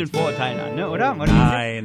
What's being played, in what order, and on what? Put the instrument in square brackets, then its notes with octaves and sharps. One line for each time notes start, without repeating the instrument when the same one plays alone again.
[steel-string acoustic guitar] G2 D3 A4
[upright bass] G1 D#3 [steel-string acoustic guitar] G#3 A3 D4